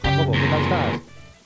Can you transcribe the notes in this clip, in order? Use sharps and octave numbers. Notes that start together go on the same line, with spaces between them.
F#2 C#3 G4 G5
E2 A#2